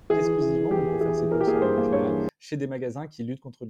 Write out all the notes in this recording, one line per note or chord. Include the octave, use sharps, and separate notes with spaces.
E3 G#4
E3
E3
E3
E2 G4
E3
E3 G#4
E3
E3 A#4
G4
A#3 G#4
A#4
G2 C5
A#3
G2 C#5
E3